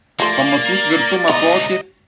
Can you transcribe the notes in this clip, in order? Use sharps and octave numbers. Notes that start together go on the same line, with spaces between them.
F3 A3 A#3 D5
C#2 B3 D#4 E4 D#5 A#5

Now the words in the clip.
pamatų tvirtumą tokį,